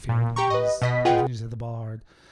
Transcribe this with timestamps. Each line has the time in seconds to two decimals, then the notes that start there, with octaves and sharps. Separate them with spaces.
0.09 A#2
0.36 G4 G5 A#5 C#6
0.50 B4 D#5
0.82 B2 D#5 B6
1.05 F4 G#4 B4 D#5 F#5 G5